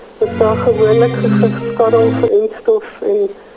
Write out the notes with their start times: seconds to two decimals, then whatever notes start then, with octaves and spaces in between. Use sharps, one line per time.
0.18 F#2 A#2 B4 F5
0.68 C3 C6 D6 A#6
1.11 C3 G#3 E6
1.46 A#4
1.80 A2 C4 E4 A#4 F5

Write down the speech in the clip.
is daar gewoonlijk geskarrel voor instof en